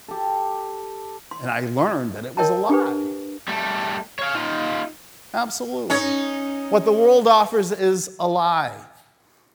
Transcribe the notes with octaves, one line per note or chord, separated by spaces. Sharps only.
G4 A4
C6
A#4 C#5 D#5 G5 A5 A#5
D4 G4 B4
G3 A3
C#5 F5
D#4 F4
C#4 D#4 C#5